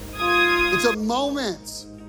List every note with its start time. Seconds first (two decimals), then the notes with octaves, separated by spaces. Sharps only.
0.16 F4 D#6 G#6